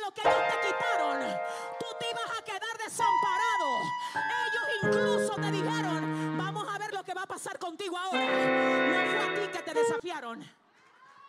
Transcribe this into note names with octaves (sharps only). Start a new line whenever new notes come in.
A#4 C5 D#5 F5 G#5 A5
A#5 B5
A5 G6 G#6
G#3 G#4 C5
D#3
C4 A4 C5
D3 E3 F#4
A#4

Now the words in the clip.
lo que ellos te quitaron, tú te ibas a quedar desamparado. Ellos incluso te dijeron, vamos a ver lo que va a pasar contigo ahora. No fue a ti que te desafiaron